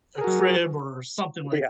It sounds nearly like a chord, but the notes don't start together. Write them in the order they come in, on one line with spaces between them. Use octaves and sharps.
G#4 A#4 F#4 F#3